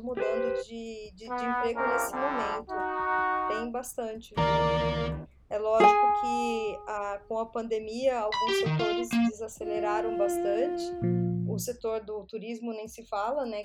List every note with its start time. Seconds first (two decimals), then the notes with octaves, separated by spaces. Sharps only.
0.17 G4 G#4 B4 C5
1.29 B3
1.75 C#2 C3 F3 A#3 C#4 A#4
2.11 D3 F3 G3
2.70 D#4 F#4
4.37 C#2 D#3 E3 A#3 D5 A#5
5.80 G#4 G#5
8.34 B5
8.48 G4
8.66 D#3
8.79 F4
9.13 A#3
9.64 F4
11.02 A#2 F3